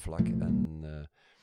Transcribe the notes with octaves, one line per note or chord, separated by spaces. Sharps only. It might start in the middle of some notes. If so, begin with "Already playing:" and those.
C2 A#2 F3 A3
G3 A#3